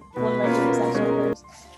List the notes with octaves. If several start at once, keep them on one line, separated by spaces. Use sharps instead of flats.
B2 B4
A#3 C#4 F4
B2 A#4
G#3 C#4